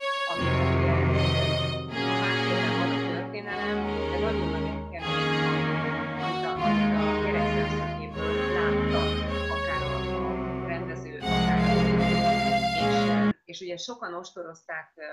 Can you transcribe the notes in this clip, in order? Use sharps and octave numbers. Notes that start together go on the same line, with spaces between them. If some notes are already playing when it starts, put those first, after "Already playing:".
Already playing: C#5
F2 C3 D#3 F#3
D#5
A#2 F#3 A#3 C#4 G#4
D#2 D#3 G#3 C#4 F#4
A#4
F2 D#3 A#3 C#4 G#4
F#4
D#2 D#3 G#3 F4
D#4
F4
D#2 D#3 G#3 C4 C#5
D#5
C#5
C2 C3 F#3
C2 C3 F3 G#3 F#5
F5
F5
A#2 G#3 C#4